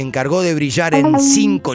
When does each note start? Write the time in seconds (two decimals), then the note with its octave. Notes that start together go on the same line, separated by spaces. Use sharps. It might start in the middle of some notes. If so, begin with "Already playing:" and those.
0.93 C#4
1.04 D#4
1.14 C#4